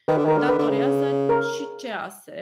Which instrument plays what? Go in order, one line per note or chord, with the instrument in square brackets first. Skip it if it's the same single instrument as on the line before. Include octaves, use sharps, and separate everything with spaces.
[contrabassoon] D#3 [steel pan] B4
[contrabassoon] D3
[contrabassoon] D#3 [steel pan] A#4
[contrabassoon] D3
[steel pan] B4
[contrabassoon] D3
C#3
[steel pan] A#4